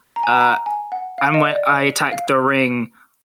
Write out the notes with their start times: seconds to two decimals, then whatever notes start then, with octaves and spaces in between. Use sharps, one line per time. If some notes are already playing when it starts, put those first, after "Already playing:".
0.16 A#5
0.23 G#5
0.30 A#5
0.41 A#5
0.66 G#5
0.92 F#5
1.18 F5
1.34 D#5
1.51 D5
2.12 F5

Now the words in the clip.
uh, and when I attacked the ring,